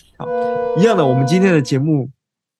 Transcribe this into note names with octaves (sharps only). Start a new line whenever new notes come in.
A#3 B4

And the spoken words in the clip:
好，一样的，我们今天的节目